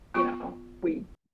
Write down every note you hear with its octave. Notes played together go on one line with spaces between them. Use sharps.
B3 F4 C#6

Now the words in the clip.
you know, we